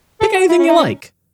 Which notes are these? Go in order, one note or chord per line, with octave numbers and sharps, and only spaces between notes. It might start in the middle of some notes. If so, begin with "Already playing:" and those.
A4
F#4
E4
C#4
D#4
C#4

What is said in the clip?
pick anything you like.